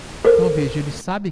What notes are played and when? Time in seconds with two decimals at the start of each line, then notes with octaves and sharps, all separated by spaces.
0.25 A4 A#4 C5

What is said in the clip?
Então veja, ele sabe